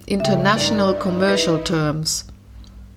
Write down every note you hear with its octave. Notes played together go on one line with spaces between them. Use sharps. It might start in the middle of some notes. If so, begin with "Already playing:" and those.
C#3 G3 A3 E5 G5
G2 D#4 A#4 D5
D#4 E4
B4 D#5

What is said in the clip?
International Commercial Terms.